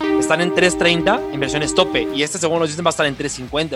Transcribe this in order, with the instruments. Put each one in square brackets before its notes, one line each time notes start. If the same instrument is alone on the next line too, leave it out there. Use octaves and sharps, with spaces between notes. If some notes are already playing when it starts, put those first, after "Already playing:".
[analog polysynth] D#4 G4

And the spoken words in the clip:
están en 330 en versiones tope. Y este, según nos dicen, va a estar en 350.